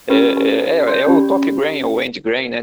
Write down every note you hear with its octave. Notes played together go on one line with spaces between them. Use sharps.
C#4 F4 G4 A#4 B4
G4 G#5
C#5 D5 C6
C#4 G4 B5